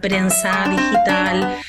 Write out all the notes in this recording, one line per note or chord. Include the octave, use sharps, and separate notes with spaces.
E2
E5
G#3
D4
C4
F5
D4
G2
B3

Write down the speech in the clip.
prensa, digital,